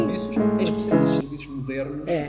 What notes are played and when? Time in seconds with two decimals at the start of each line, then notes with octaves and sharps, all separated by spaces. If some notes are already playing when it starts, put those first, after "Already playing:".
Already playing: A2 G#3 C#5
0.36 A2 G#3
0.91 C#3 E3 G#3